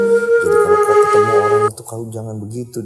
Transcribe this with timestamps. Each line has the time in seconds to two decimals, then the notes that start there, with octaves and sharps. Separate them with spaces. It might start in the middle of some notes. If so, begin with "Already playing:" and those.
Already playing: A#4
0.46 G#4